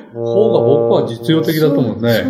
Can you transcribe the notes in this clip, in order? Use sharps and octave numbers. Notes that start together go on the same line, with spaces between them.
A#2
A#2